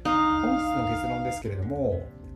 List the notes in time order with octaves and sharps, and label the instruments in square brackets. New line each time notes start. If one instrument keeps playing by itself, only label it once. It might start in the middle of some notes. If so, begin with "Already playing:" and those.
[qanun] D#4 [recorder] F5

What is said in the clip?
本日の結論ですけれども